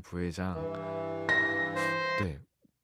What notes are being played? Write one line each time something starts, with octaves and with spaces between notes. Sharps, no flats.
G2 E3
A#6
C5